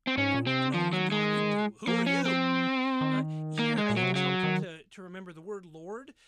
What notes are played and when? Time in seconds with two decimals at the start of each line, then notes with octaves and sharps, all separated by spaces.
0.07 C4
0.18 G#2 C#4
0.35 A#2
0.46 C3 C4
0.67 C#3
0.74 D#3 F3
0.93 F#3
1.12 G#3
1.88 F3 A#3
2.06 C#4
2.25 C4
3.01 D#3
3.59 A#3
3.78 G#3
3.90 A#2
3.97 F#3
4.03 C3
4.15 C#3 F#3
4.43 D#3